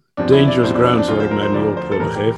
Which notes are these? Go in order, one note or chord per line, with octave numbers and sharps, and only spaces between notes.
E2 C3 F3 D4
E4
D5
E2 C3 F3 C5
D4
D4
D4
D2 D3 F3 F4
C5
A#4
C5
D2 D3 F3 D5
C5
A4
A2 E3 G3 A#4
G4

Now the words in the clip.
dangerous grounds waar ik mij nu op begeef.